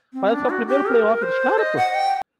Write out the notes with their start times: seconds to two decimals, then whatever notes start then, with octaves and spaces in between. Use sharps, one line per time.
0.13 C4
0.32 D4
0.50 F#4
0.67 G4
0.86 A#4
1.22 C5
1.58 D#5
1.77 F#5
1.95 G5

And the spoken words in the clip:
Parece que é o primeiro playoff dos caras, pô